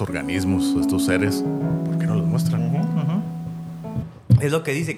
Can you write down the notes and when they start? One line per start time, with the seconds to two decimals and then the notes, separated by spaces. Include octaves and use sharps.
0.08 C#4
0.21 B3
0.34 C#4
0.51 B3
0.80 A3
1.08 G#3
1.26 F#3
1.45 D#3
1.60 D#3 E3
2.77 B3
3.84 A3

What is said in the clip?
organismos, estos seres, ¿por qué no los muestran? Es lo que dice.